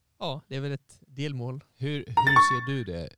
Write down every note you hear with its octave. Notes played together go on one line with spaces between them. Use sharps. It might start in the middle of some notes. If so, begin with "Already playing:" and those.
A#5
A6
C#6